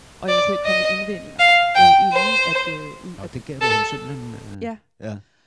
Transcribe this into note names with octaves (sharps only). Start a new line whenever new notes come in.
D5
D#5
F5
G5
C5
A4